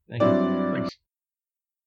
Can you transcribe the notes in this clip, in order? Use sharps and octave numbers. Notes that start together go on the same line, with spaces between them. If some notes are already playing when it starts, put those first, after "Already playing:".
G2 F#3 C4 E4 D5